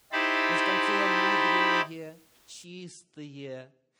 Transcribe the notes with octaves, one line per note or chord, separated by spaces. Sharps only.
D#4 E4 G4 C5 A5 B5